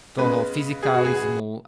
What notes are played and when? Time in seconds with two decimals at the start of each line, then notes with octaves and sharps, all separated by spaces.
0.18 C#3 G#3 B3 B4
0.83 G#4
0.94 F#4
1.05 G#4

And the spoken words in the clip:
toho fyzikalizmu